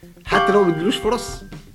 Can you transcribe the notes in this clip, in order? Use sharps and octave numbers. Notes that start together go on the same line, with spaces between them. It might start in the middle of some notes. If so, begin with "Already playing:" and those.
G4 F5 C#6 D6 G6 F#7